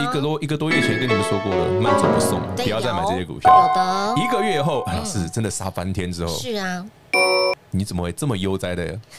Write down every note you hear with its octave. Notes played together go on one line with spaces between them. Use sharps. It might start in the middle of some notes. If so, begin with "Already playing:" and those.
D2 B2 E3 E5 A6 C#7
F2 G#6
A4 E5 C#6
F#3
C#4 D4 G4 C#5 B5
F#2 A2 C3 F#3 G#3 A#3
F#5 C6
F#3 B4 D7